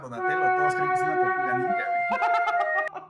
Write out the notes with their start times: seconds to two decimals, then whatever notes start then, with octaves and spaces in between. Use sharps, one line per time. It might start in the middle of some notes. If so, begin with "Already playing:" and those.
0.16 F#4
1.65 F5
2.55 D#5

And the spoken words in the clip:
Donatello, todos creen que es una tortuga ninja, güey.